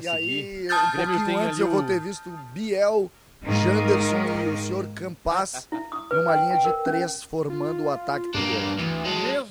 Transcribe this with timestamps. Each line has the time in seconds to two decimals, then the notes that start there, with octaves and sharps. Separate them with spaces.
0.07 F7
0.69 A5 D#6 F6 G6 A6
3.44 G#2 D#3 A#3 A#4
5.72 E4
5.92 D#6
6.11 B4
6.29 G5
6.51 G5
6.65 A#4
6.86 C#4
7.50 F4
8.35 G2 A#3 D4
8.79 D2 E3
9.05 F#3 G#3 A4